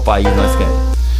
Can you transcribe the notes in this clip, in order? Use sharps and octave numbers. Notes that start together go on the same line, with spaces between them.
A#2 B4 G5
C4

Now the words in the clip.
país nós queremos.